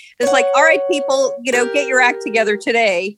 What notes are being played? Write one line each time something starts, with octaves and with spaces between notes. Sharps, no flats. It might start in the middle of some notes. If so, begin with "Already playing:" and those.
C#5 F#5
G4 A#4